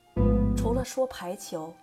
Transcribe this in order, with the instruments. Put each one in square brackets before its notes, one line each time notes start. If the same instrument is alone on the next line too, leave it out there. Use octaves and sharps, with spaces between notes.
[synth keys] A1 G#2 F3 B3